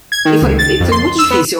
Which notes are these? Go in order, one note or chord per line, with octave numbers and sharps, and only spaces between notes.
G#6
D#3
C#2
A6
F2
C6
E6
B3